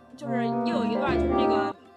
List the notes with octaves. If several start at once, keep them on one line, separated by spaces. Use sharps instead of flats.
C3 A#3
B3
G#2 G#3 E4
G4 C5 D5 B5
E1 D2 D4 E4 F4
A2 A#3 C#4 D#4 G4